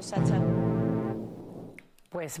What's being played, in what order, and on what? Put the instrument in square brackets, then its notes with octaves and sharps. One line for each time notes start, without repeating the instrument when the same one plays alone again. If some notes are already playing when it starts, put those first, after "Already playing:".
[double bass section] A#1 [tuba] A2 [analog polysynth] C3 [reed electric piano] E3